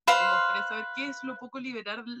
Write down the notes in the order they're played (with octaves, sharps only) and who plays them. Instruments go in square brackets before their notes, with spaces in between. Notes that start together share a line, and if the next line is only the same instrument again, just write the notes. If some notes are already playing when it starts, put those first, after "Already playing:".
[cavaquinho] B4 C5 F5 C6